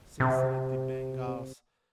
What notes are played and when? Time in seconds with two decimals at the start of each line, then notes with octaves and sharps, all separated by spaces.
0.20 C3